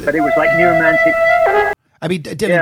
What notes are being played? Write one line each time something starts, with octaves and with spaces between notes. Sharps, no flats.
F5
E5
E5
F5
E5
E5
E5
E5
F5
E5
G4
G#4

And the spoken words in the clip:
but it was like new romantic. I mean, Dylan Yeah.